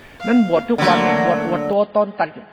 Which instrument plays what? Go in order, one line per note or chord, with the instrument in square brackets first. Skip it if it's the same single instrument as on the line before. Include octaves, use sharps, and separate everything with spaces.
[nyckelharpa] F5
[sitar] D3 F#3 [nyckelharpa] A3 A#3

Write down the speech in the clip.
นั้นบวชทุกวันเนี่ยบวชอวดตัวตนตัด